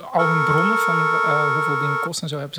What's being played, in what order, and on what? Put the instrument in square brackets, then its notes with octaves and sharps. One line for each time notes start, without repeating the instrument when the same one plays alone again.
[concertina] A4 A#4 C#6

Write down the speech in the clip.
al hun bronnen van eh, hoeveel dingen kosten en zo... hebben